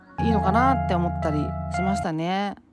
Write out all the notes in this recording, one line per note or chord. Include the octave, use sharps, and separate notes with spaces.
E2 D3 F3 G#5
F5
E5
F5
E5
F5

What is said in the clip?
いいのかなって思ったりしましたね。